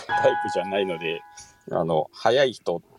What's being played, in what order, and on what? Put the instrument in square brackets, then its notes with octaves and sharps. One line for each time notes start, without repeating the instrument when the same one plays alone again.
[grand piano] G#5 B5 F#6 G#6